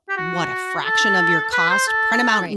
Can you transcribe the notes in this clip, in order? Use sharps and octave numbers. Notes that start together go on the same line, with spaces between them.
G4
F#4
A4
B4
C5
A4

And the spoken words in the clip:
what a fraction of your cost. Print them out right.